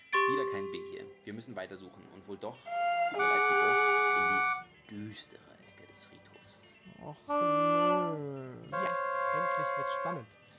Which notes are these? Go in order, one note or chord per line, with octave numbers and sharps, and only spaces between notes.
G4 C6 C#6 A6 D7
F5
G#4 F#5 D6
D4
C5 C#5 F5